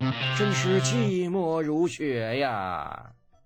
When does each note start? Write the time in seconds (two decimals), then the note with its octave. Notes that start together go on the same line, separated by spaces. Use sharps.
0.01 C3
0.11 A#2
0.21 C3